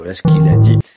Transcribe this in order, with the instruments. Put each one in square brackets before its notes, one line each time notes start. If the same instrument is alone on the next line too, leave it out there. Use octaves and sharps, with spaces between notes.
[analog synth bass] E3
D#3
A2